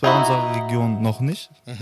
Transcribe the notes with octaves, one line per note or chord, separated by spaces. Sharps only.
D#4 E4 F#4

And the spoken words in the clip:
bei unserer Region noch nicht.